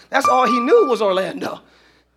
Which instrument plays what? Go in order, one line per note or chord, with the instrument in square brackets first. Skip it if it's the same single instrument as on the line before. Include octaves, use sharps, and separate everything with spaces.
[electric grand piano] D6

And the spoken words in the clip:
That's all he knew was Orlando.